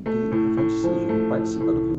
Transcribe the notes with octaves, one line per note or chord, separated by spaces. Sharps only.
A3
A2
A2
F3
A3
A2
A2